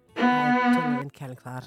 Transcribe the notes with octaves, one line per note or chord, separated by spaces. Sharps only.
B3